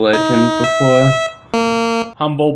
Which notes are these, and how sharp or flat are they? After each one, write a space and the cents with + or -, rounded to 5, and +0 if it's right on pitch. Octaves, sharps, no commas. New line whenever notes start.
D#4 +30
E5 -20
A#3 -25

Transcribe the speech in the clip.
Legend before. Humble